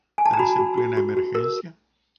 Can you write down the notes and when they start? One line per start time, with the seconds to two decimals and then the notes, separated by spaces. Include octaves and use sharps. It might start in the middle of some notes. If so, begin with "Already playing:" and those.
0.18 G#5
0.26 A5
0.33 A#5
0.39 F#4 B5
0.59 F#4
0.78 F#4
0.97 F#4
1.17 F#4
1.35 A#4